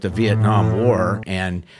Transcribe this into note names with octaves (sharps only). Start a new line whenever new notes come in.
A2